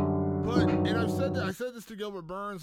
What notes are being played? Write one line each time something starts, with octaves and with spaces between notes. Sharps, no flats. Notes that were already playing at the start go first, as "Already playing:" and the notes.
Already playing: F#2 D3 G3
G2 D#3 F#3